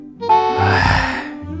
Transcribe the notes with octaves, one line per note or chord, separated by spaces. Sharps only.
A#4
F#4 A4 A5
G5